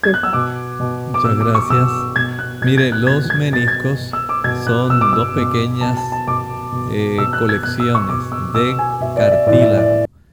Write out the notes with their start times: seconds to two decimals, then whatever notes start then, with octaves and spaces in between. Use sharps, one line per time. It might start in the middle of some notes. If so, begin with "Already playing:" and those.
0.03 G#6
0.14 F#6
0.23 E6
0.33 B2 D6
0.80 B2
1.14 D6
1.24 B2 E6
1.41 D6
1.55 C#6
1.70 B2 E6
2.16 B2 G#6
2.39 F#6
2.61 B2 G#6
2.78 G#6
2.92 F#6
3.07 B2 G#6
3.30 G#6
3.53 B2 A6
3.68 G#6
3.98 B2
4.13 E6
4.29 D6
4.44 B2 G#6
4.67 F#6
4.90 B2 E6
5.01 D6
5.13 E6
5.36 B2
5.81 B2 A5
5.97 A5
6.12 A5
6.28 B2 D6
6.72 B2
7.18 B2 E6
7.33 F#6
7.49 G#6
7.63 B2 F#6
7.80 E6
7.95 C#6
8.09 B2 D6
8.32 E6
8.55 B2 E6
8.79 G#5
9.00 B2 E5
9.17 D5
9.31 E5
9.46 A2 E3 D5
9.61 E5
9.77 D5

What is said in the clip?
Muchas gracias. Mire, los meniscos son dos pequeñas eh, colecciones de cartílago